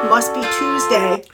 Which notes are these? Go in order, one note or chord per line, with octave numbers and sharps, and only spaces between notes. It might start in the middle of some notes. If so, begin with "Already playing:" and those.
Already playing: C#4 F#4 A4 D5
C4 F4 A4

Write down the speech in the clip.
Must be Tuesday.